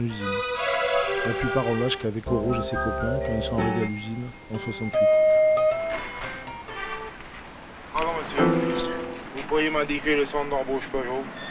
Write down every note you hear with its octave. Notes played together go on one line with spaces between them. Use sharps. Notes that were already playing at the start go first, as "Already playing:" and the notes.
B4 D#6
B4 C#5 E5 F5
G4
C2 C3 G#3 A#4
C#2 G5 D#6 G6
A#4 C#5
F#3 G4 A4 G#5
G3
D#5
D#5
E5
B4
C4
A#4
A4
E3 F3 B3 C4 A4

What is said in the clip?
usine. La plupart ont l'âge qu'avait Corouge et ses copains quand ils sont arrivés à l'usine en 68. Pardon, monsieur. Monsieur. Vous pourriez m'indiquer le centre d'embauche Peugeot